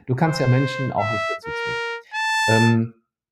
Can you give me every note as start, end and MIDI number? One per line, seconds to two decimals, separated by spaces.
0.23 0.93 72
0.99 1.34 76
1.45 1.98 70
2.14 2.74 81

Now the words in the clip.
Du kannst ja Menschen auch nicht dazu zwingen. Ähm,